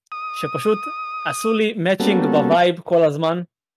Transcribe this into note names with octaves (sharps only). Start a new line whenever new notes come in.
D#6
G3 A#3 B3 C#4 F#4 A4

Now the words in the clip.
שפשוט עשו לי matching ב-vibe כל הזמן